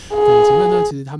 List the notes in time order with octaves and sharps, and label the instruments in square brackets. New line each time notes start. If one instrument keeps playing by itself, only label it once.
[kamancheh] G#4